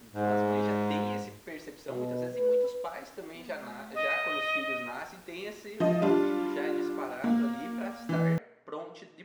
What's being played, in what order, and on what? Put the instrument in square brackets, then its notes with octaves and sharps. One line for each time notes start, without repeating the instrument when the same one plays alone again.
[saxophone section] G#2
[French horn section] B2
B4
[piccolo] D#5
[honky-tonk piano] F3 D#5
G3 D4 F4
A#3
E3